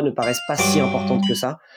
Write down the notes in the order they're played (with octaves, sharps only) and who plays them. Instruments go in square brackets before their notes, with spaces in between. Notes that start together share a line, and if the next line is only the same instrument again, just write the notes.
[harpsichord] F5
[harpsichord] G2 F#3 D6 [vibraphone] G3
[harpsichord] B5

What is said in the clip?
ne paraissent pas si importantes que ça.